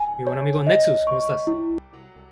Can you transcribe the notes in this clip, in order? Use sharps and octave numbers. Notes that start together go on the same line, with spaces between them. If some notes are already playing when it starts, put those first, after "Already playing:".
Already playing: G#5
C#5
D#5
C#6
E4